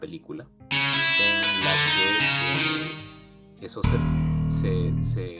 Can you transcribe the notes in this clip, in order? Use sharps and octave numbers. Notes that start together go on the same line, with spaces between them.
C#3
E4
B4
D3
D#4
C#3
D#3
D#1